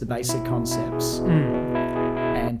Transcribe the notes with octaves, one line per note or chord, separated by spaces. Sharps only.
B2
E4
B2
E4
G#4
B2
B2
B2
E4
G#4
E4